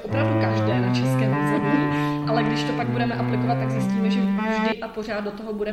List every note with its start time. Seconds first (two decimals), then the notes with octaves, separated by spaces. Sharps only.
0.11 A2
0.72 B2
1.02 C3
1.32 D3
1.64 D3
2.24 D3
2.85 B2
3.16 B2
3.46 C3
3.77 G3
4.37 A3